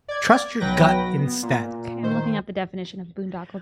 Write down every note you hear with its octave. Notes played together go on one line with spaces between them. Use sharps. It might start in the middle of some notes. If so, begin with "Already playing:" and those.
D5 G#6
B1 F#3 B4 G5 A#6
B3
A#2
D#3 C5